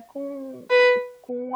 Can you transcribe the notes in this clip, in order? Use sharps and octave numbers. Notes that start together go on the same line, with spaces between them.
B4